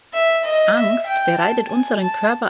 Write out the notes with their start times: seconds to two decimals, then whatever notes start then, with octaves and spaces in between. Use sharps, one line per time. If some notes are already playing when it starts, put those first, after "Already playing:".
0.13 E5
0.45 D#5
0.77 E5
1.07 G5
1.38 A5
1.70 G#5
2.01 A5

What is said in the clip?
Angst bereitet unseren Körper